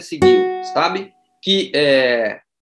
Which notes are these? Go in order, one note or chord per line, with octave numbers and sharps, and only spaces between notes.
F#4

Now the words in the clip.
seguiu, sabe? Que é,